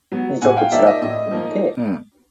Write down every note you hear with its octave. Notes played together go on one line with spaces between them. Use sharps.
F#3 B3
A2 F#5 G#5
F5 G5
F3 A#3 D#4 D5 E5
D#5
A2 D#5
F3 A#3 D#4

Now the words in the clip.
にちょっとちらっと行ってみて、うん。